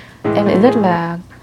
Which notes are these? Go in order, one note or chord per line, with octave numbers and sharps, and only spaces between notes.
A2 E3 G#3
A3
G#4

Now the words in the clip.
Em lại rất là